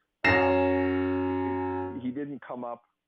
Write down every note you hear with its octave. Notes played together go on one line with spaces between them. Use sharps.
F#2 C#4 A#6 C7 E7